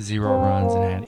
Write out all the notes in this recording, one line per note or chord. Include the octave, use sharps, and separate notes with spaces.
C4
A#3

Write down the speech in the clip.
zero runs, and had